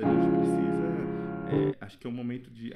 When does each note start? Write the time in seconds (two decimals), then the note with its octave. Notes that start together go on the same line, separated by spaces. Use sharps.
0.02 E2 C#3 F3 G#3
1.51 D3 G3